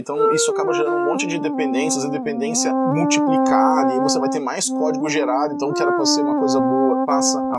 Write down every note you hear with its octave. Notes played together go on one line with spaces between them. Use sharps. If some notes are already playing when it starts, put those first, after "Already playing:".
A4
A#4
G4
F4
F4
C4
D4
C4
A#3
C4
D4
C4
C4
D4
F4
D4
C4
C4